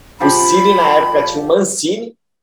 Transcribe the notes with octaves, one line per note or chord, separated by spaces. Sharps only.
F3 G4 B5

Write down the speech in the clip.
O City na época tinha o Mancini,